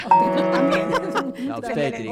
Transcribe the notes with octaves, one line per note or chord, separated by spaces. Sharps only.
E3 F#3 A#5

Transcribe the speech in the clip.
Obstétrica también. La obstétrica.